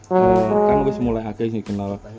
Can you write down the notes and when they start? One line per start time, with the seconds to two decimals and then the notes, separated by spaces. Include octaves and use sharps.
0.11 F#3
0.51 G#3